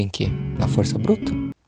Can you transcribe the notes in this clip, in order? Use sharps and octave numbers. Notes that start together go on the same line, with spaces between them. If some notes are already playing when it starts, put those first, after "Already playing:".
C#2 C#3 F#3
C3 D#3 G#3 A3
G2
F1 C#4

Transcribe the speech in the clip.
em quê? Na força bruta?